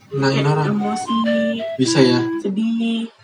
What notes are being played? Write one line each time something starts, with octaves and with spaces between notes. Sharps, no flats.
G#4
F#5
C6
D5
E5
E4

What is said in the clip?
Nenangin Kayak orang. emosi Bisa ya. sedih